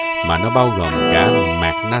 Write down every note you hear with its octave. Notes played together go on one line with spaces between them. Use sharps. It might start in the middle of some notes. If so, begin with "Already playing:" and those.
Already playing: E4
F#4
A2 E3 G3 B3 E4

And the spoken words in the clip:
mà nó bao gồm cả mạt na